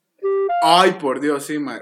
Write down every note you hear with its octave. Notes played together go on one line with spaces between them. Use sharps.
G4
F5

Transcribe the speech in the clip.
Ay, por Dios, sí, mae.